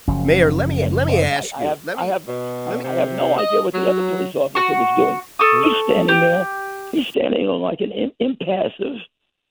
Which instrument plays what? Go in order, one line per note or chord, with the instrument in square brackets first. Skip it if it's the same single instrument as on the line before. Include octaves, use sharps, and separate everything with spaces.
[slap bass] F#1 F3 C#4
[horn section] B2
C3
D#5
F#3
[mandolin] F#4 C#6
A4 C#6 D#6
G4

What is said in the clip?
Mayor, let me let me ask I, you. I have, let me, I have, I have no idea what the other police officer was doing. He's standing there. He's standing there like an im- impassive.